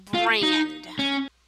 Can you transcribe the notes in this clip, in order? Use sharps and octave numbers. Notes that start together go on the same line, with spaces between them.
F4
D#4
C#4